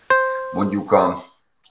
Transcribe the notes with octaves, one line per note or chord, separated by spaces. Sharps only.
C5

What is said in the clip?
Mondjuk a